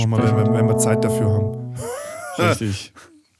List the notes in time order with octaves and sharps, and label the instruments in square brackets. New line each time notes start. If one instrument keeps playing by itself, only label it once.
[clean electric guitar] B2 [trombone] A3